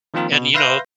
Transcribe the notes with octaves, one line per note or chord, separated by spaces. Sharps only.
D#3 F3 A#3 C4 F4 A#4
B2
B4 E5 F5 C6 G6 A#6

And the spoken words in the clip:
And, you know,